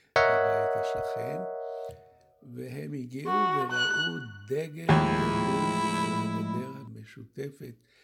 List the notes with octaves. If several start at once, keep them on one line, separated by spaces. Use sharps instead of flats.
A#4 C#5 D#5 E5 F#5
F#4
F#6
D#2 A2 F3 G#3 E4